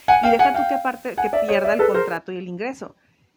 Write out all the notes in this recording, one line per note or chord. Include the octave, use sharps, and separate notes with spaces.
F#5 G#5
F5 G5
F#5 G#5
F5 G5
F#5 G#5
D5 E5
C#5 D#5
D5 E5
A4 B4
A#4 C5